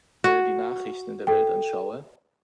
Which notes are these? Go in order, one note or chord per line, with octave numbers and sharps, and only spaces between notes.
F#4
A4 G5